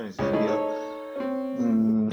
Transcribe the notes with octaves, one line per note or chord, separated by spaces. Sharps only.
C#2 G#3 C#4
A3 D#4 E4 G#4
D#4 A4 C#5
C4 C#4